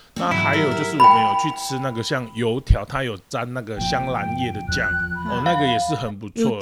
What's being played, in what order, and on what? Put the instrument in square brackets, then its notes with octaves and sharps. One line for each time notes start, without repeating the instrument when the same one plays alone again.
[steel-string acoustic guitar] C4 C#4 D#4
[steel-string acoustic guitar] G#2 E3 F#3 [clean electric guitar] E4
[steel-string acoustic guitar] G3 A#4
A#4
[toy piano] G5 B5
[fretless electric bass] F#1 A#2 F3 [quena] G5
[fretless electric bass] E2 F3 [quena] F#6
[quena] B5
[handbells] F5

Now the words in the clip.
那还有就是我们有去吃那个像油条，它有沾那个香兰叶的酱，哦，那个也是很不有错。